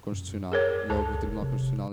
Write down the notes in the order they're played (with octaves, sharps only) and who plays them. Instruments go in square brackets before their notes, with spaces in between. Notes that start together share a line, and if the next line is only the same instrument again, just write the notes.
[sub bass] F#2
[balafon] G#4 A#4 C#5
[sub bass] C#2 [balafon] A4 A5
[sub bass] F1
C3